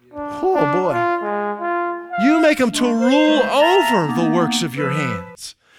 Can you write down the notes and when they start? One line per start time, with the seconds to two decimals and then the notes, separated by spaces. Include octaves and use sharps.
0.14 D4
0.54 D4
0.91 F4
1.22 G#3
1.60 F4
2.11 F5
2.72 G#3 A3 D4
3.01 C5
3.26 G#3 A3 B4 C5
3.60 E5 F5 A5 A#5
4.05 A#3 B3 D#4
4.78 F3 B4 E6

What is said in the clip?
Oh, boy. You make him to rule over the works of your hands.